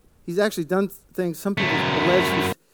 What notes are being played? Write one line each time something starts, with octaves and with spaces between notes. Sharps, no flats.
F#2 A3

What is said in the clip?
he's actually done things, some people allege he's,